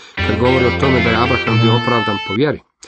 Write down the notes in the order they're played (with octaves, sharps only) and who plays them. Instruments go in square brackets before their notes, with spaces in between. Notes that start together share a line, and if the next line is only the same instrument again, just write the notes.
[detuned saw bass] F2 [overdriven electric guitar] G3
[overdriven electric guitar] G3
A3
F4
E4
A4
G4
[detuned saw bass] A#2 [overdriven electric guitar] A4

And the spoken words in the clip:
kad govori o tome da je Abraham bio opravdan po vjeri.